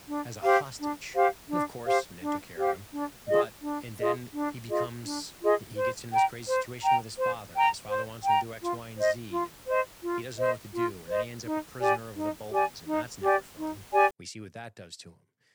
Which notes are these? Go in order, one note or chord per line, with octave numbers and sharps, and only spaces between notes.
D4
G4 C5 F5
D4
G4 C5 F5
D4
G4 C5 F5
D4
G4 C5 F5
D4
F4 G#4 D#5
D4
F4 G#4 D#5
D4
F4 G#4 D#5
D4
F4 G#4 D#5
C5
G5 A#5
C5
G5 A#5
C5
G5 A#5
C5
G5 A#5
F4
C5 D#5
F4
C5 D#5
F4
C5 D#5
F4
C5 D#5
D#4
G4 D5 G#5
D#4
G4 D5 G#5
D#4
G4 D5 G#5
D#4
G4 D5 G#5